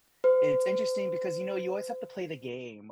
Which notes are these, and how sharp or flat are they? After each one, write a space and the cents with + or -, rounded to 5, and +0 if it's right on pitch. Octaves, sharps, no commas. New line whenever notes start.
C5 -35